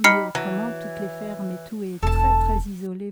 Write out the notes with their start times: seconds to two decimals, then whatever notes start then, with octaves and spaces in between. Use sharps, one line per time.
0.04 D#4 G4 B5 F6 C7 C#7
0.35 E3 F#3
2.03 E1 A4 A5